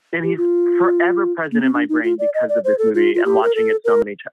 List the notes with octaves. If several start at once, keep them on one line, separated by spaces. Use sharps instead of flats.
G4
F4
A#3
C4
D4
D#4
F4
D5
D#5
D5
C5
A4
F4
F4
G4
A#4
A4
A#4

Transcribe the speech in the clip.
and he's forever present in my brain because of this movie and watching it so many ch-